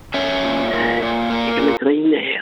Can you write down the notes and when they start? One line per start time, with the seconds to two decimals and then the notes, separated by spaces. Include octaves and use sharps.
0.14 C#4 C#5 E5
0.44 A#2
0.73 A#2
1.02 A#2
1.30 A#3
1.59 A#2